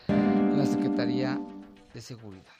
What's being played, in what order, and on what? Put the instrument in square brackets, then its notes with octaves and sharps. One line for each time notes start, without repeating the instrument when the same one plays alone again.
[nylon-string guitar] G3 G#3 A#3 B3 D4